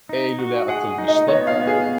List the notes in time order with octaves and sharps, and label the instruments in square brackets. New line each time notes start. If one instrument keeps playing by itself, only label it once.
[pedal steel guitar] D#4
F#4
[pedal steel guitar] G#4 [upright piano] F#5
[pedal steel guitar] D#4
[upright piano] D#5
[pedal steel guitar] B3 [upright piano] C#5
[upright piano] F5
[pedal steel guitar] B3
[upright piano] G#4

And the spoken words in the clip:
Eylül'e atılmıştı.